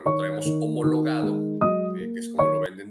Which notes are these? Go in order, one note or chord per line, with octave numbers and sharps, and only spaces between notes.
D#3 C#5 C#6
D#3
D#3
G#3
F#3 D#5 D#6
A#3
D#3 C#5 C#6